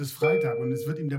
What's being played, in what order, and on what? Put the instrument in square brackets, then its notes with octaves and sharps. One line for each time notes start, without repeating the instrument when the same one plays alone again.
[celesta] A#4 D7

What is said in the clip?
es Freitag und es wird ihm der